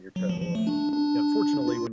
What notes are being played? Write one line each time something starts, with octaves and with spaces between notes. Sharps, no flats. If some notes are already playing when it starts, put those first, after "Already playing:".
F#3
F3
F3
A3
D4
D4
D4
F4